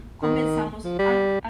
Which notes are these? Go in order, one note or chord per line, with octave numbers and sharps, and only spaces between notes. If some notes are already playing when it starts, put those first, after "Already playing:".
D#3
F3
G3